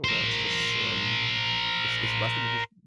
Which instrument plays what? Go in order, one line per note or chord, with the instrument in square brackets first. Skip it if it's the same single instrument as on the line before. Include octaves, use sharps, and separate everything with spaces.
[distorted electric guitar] A#4 C5